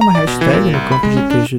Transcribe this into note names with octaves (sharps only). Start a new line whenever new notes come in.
A#5
D5
B2
E3
A#2
C2
B5
G#3
C#4
D4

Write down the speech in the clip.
uma hashtag no campo de texto